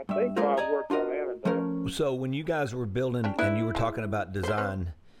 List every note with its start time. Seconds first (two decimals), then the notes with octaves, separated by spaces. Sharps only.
0.09 G2 E5
0.36 G#3 A#3 F4 G#4 A#4 C5
0.57 D5 D#5 G#5 A#5
0.90 D4 F4 F#4 A#4 D#5
1.45 F3 A3 C#4 A#4
3.24 C#4 D4 G4
3.39 D4 E4 B4 D5
3.75 G#3 G#4 E5
4.43 G3 E4 C5
4.58 C4 B4 C#5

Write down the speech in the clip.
I think Bob worked on Annandale. So when you guys were building and you were talking about design,